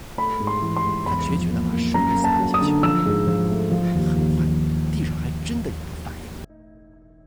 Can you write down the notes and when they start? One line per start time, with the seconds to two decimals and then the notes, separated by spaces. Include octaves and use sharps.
0.17 A3 B5
0.40 G#2
0.47 C6
0.62 E3
0.77 C6
0.84 G#2
1.06 E2 B5
1.29 F3
1.50 A#3
1.73 A#3
1.94 F#2 A#5
2.16 A#3
2.24 A5
2.39 F#3
2.54 D#6
2.62 D3
2.83 F3 E6
3.06 G#2
3.27 F3
3.49 A3
3.72 F3
3.94 D#2
4.16 D#2
4.38 F3